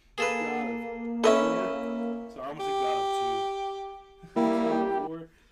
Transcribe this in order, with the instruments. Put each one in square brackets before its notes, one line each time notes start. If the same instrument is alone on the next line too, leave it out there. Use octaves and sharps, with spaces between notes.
[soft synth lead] A#3 [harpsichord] G#4 A4 B4
[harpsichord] C#4 E4 B4 [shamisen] A4 D#5 E5
[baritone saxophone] G4
[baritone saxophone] G3 [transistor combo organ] A#3 E4
[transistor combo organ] G4